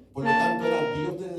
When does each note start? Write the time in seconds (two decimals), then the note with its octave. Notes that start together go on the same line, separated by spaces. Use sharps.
0.22 A#3 A5
0.61 A#4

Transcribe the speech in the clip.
Por lo tanto, era Dios,